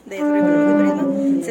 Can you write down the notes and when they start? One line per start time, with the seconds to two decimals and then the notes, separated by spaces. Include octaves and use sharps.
0.19 D4
1.00 C#4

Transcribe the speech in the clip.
de Desarrollo Económico y Turismo, se